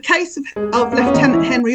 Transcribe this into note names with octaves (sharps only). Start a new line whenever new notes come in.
G#3
A#3
A#3
B3
C#4
D#3 D#4
E3 E4
E4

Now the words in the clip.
case of, of Lieutenant Henry